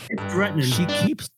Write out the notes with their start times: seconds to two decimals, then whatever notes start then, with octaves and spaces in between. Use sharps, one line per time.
0.18 G2
0.72 G2
0.89 D4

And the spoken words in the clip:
It's threatening. She keeps.